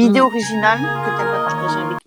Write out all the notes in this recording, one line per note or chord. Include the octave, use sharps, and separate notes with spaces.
A#3 A#5
A#5
C#3 G#5
A#5
A#3 G#5
G#5
A#3 G#4
F4
A#3 G#4
A#4
A#3
D#5
D#3 C#5
C#5
D#4 A#4
F4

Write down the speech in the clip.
idée mm. originale que tu aimerais partager avec